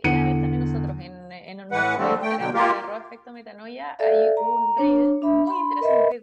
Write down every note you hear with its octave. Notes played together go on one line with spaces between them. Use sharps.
E2 D3 F#5 C#7 D#7
A2 E3 B4 F#5
D3 F3 G3 A3 C4
A3 G5
B2 D3 F#3 G5
A#3 F4 G4 A#4
A4 D5 E5 F5
A#5
D4 C#5
D4 E5 B5
B5 C6
A#4 B4 D#5 E5 B5